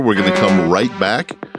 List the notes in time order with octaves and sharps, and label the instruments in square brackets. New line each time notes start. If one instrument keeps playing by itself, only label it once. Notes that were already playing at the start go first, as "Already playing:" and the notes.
[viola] F#3